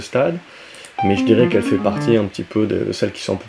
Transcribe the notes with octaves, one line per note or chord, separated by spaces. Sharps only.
G5
C4
F3
A#3
C#4
G#2
D3